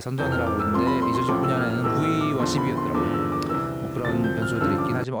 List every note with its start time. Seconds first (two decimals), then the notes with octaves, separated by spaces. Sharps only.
0.18 F1 F2 C3 E3 G6
0.32 F6
0.46 D6
0.59 E6
0.73 C2 C3 F3 C6
0.87 B5
1.02 C6
1.14 C6
1.28 A1 A2 F3 D6
1.43 E6
1.57 F6
1.70 F6
1.84 B1 A2 E3 E6
2.03 E6
2.21 D6
2.39 E2 D3 F3 C6
2.58 B5
2.77 C6
2.94 E2 D3 F3 D6
3.13 E6
3.32 D6
3.49 C2 C3 E3 E6
4.05 D2 C3 F3 A6
4.24 G6
4.42 F6
4.55 F6
4.61 A1 G2 D3 F3 E6
4.78 D6